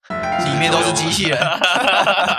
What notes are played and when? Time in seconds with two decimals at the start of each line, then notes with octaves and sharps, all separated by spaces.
0.10 F1 E5
0.23 G5
0.32 F5
0.39 F3
0.53 G5
0.67 F2
0.75 G#5
0.97 G#5